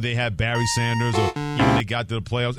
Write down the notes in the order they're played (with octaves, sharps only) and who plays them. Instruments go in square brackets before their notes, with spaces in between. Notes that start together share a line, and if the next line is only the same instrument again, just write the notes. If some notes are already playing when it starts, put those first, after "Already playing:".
[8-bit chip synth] A#5
F4 F#4 A4
D3
[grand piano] C#2 [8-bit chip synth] C4 E4 G4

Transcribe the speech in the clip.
they had Barry Sanders or even they got to the playoffs.